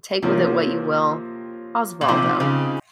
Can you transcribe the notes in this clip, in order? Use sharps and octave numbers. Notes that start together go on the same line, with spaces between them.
C3 F3 A#3 F4 A#4 C#5
A#2
C3 F3 C4 D#4
C#3